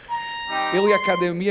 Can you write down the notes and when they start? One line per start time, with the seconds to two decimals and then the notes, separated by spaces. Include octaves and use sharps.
0.10 A#5
0.48 G3 C4 D#4 G4
0.87 C6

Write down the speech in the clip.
Eu e a academia,